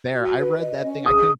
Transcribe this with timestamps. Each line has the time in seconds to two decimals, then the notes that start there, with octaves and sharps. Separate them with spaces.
0.13 F#4
0.36 B4
0.60 D#5
0.83 C#4
1.06 G#4 D#6